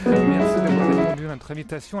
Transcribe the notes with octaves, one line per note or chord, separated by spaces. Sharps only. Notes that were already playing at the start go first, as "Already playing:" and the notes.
B3
F#3 G#3
C#4
G#3 E4
F#3
C#3 F#3
E3
C#3
E4